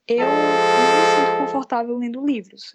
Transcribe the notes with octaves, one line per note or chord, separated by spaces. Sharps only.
F3 G#3 A4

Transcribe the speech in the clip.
Eu não me sinto confortável lendo livros.